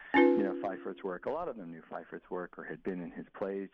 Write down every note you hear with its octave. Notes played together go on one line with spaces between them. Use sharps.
C#4 D#4 F4 B4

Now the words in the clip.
You know Feiffer's work. A lot of them knew Feiffer's work or had been in his plays.